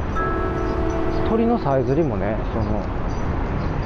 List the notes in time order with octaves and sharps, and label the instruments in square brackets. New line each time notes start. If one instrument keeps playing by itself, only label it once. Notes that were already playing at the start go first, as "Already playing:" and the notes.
[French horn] A3 [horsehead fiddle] E4 [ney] F#4 [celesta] E6 G#6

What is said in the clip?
鳥のさえずりもねその